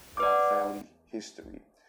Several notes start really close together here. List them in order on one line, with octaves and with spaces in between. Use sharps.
D6 B4 D5 F#5